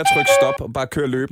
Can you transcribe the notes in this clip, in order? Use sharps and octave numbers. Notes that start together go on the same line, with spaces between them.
G5
C#5